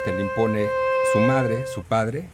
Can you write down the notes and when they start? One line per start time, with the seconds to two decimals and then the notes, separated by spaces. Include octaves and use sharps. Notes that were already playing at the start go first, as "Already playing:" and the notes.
Already playing: C5
0.59 C5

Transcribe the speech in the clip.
que le impone su madre, su padre,